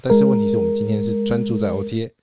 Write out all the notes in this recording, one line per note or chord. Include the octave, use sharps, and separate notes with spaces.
G#3 A#4